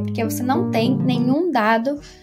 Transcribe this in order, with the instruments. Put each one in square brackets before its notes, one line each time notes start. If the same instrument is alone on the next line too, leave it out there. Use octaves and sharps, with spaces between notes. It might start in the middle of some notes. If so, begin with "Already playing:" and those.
Already playing: [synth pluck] G#2 [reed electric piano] G#3
[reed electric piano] D4
[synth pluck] A#2 [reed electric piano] A#3
[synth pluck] D3
[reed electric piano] G3
[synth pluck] F3
[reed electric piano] A#3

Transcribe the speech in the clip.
Porque você não tem nenhum dado